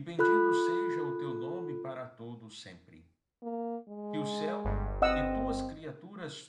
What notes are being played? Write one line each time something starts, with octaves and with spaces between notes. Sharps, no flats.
F4 A4 B5 F#6
A#3
G#3
G1 G2
C4 D#5 F#5 E6